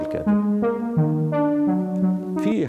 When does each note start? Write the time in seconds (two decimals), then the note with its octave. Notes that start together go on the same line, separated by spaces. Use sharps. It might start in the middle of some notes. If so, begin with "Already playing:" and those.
Already playing: D#4
0.26 G#3
0.62 A#3
0.97 D#3
1.32 D4
1.67 F#3
2.02 F#3
2.36 D#4